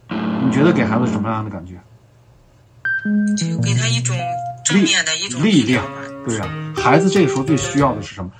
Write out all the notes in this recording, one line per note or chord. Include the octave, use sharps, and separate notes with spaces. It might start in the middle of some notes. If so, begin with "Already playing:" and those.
F#2 A2
G6
G#3
E3
A#2
B2
F5
C#3
D#3
G4
G4
C#3
F3
D#2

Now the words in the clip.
你觉得给孩子什么样的感觉？就给他一种正面的一种力量吧。对呀、孩子这个时候最需要的是什么？